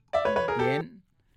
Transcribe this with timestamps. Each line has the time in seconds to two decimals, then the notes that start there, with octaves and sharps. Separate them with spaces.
0.13 D5 E5
0.25 B4 C#5
0.36 B4 C#5
0.48 G#4 A#4
0.59 G4 A4